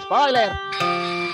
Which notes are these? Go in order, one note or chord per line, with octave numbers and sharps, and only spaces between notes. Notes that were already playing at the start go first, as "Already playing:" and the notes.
Already playing: G4
G4
F3